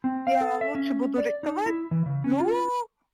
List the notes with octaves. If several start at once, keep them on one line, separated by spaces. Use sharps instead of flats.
C4
F5
A4
E5
C#4
D5
D#4
E4
E3
C#3
C#4
F4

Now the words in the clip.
я лучше буду рисковать. Но